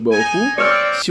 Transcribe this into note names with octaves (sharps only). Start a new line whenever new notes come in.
D#4 G#5
C4 C#5 D5 F6